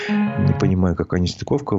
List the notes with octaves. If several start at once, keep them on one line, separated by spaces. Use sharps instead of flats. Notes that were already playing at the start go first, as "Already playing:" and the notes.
Already playing: G#4
G#3
C#3
C#3